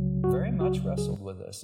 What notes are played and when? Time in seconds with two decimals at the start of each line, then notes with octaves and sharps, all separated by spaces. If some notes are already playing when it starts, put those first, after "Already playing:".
Already playing: C#2 C#3 F#3
0.24 F#4
0.61 F#4
0.98 G#4